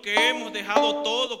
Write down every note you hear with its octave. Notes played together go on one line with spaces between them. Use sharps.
D#4
D4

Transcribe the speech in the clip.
que hemos dejado todo,